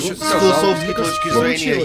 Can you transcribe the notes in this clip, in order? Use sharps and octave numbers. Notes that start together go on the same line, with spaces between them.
D#4
D#5